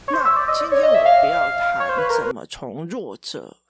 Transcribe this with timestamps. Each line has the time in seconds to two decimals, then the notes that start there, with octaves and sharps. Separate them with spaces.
0.08 C#5
0.14 C5
0.25 E5
0.37 D5
0.48 D#5
0.60 D5
0.72 C#5
0.83 D#5
0.94 E5
1.06 F5
1.80 C#5
1.89 C5
1.98 B4
2.10 A#4